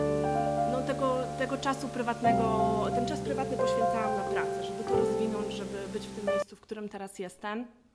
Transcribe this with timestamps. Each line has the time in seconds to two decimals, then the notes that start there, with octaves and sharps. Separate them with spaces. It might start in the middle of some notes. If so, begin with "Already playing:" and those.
Already playing: D2 D3 A3 D4 D5
0.24 G5
0.35 F5
0.46 D5
0.57 F5
2.24 D2 C3 G3 C4 F5
2.59 F5
2.92 F5
3.26 A4
3.59 C5
3.81 F5
4.04 G5
4.27 G4
4.87 G4
4.93 C2 C3 A3 C4 A4
6.27 D5